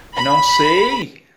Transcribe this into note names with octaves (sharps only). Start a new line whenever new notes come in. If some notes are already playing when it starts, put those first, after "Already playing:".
B5